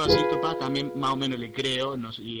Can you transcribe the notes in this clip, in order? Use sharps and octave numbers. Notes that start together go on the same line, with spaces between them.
F4 G#4 B4